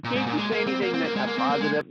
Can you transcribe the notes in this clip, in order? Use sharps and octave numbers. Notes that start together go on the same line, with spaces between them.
A#2
G#2
A#2
G#3
A#3
C4
A#3
C4
A#3
G#3
A#3
C4
A#3
G#3